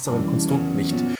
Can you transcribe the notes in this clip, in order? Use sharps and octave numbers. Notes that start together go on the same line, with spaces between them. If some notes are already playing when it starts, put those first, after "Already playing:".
F#2 E3 G3 A#3 D4
E2 C#3 F#3 C#4 F#4
A#2 F#3 B3 F#4